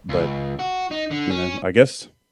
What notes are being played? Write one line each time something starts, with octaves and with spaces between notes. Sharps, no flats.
C#2
F#4
D#4
D3
C#4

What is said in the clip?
But you know, I guess